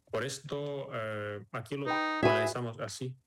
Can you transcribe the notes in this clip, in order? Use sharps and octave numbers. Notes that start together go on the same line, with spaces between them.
D#4 B4 G5
E4 F#4 G#4 B4 E5 G#5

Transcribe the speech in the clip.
Por esto, eh, aquí lo analizamos así.